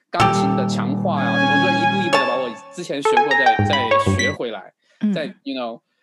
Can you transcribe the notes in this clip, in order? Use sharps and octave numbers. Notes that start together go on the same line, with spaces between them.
A#2 D#3 G3 G4 A4
C#4 G#5
C#5 A5
A4
G#5
A#5
G5
G#2
B5
C#5
G2
B6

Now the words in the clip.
钢琴的强化呀、啊，什么，我就一步一步的把我之前学过再再学回来，嗯、再 you know，